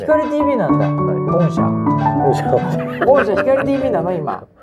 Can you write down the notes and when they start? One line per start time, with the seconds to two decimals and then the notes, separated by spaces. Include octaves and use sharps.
0.10 D4 B5
0.40 D4 B5
0.69 D3 C#6
0.98 F#3 C#6
1.27 E3 D6
1.57 A2 C#6
1.86 D3 B5
2.01 G5
2.05 A5
2.15 D3 F#5
2.25 G5
2.45 B3 F#5
2.74 B3 E5
3.03 G3 D5
3.17 C#5
3.33 D4 D5
3.47 D5
3.61 C#3 C#5
3.81 D5
3.90 F#3
4.01 D5